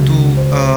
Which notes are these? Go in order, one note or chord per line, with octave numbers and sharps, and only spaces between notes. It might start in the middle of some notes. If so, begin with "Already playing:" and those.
Already playing: C#2 C#3 F#3
C5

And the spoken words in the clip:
tu uh,